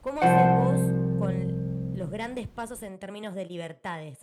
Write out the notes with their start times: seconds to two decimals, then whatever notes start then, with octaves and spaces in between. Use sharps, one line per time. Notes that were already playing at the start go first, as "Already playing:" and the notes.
0.22 C2 F3 C5 F#5